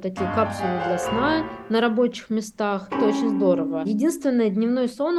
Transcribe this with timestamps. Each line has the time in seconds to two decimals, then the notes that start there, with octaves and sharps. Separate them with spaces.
0.17 E2 G2 G#3 F5 C#6
0.42 D5 G5
0.59 G4 G#4 F5 F#5
0.79 A4 C5 C#5 F5 F#5
1.02 D1 A1 A#2 B5 C#6 F7
1.33 G4
2.92 C4 C#4 G4 A4 G#5 B5